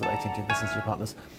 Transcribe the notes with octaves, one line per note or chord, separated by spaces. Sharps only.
A4 D5 F#5 A#5
C#5 E5 G#5 F6